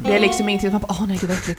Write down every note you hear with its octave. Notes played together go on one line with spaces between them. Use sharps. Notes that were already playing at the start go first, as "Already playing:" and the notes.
C4
F4
A3
F4
F#4